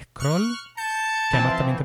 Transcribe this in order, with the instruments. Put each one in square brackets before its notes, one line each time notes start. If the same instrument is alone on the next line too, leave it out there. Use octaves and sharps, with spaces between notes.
[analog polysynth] C#6 F6 F#6
[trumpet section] A5 [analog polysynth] G6 C#7
[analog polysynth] E3 F3 C4